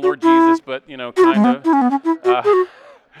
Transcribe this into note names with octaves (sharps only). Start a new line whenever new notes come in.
F#4
E4
F#4
E4
G#3
B3
E4
C#4
B3
C#4
E4
F#4
G#4
F#4